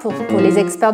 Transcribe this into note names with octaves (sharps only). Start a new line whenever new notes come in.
C#3
A#3
A2
F3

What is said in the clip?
pour, pour, les experts